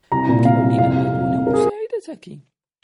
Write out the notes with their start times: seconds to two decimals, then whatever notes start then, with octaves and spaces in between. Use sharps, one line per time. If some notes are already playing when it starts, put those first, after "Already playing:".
0.12 C2 A#5
0.29 A#2
0.45 A#2 F5
0.62 C2
0.78 F2 F5
0.96 C3
1.12 F2
1.30 D#3
1.47 A#4
1.53 G#4